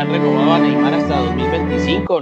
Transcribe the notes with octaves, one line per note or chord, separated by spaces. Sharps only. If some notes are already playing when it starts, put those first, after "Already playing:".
Already playing: D3 F#3 A3 D4
A4
D5
D5
E2 D3 F#3 F#4
A4
B4